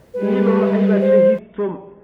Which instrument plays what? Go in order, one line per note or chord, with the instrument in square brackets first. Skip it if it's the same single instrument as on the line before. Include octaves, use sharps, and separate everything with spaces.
[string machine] G3 G#3 [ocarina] B4
[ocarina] C5